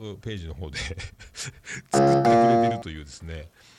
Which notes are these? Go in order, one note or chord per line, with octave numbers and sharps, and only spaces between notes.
C#2
A#2